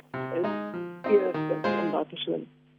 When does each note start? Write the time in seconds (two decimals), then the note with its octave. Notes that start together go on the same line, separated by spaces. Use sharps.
0.14 C3
0.43 G#3 D#4
0.74 F3
1.04 C4 D#4
1.34 D#3
1.64 G#3 F4 G#4 C5